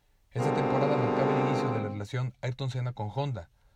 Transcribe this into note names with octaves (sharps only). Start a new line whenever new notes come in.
B2 D3 G3 G#3 A#3 C4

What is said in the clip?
esta temporada marcaba el inicio de la relación Ayrton Senna con Honda,